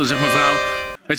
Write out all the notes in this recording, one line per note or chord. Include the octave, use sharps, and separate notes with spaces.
G4 C5 D5 D#5